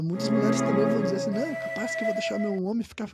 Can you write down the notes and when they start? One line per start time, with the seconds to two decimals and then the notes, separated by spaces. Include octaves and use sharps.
0.14 C3 E3 A3 C#4 G#4 C#5
1.31 E5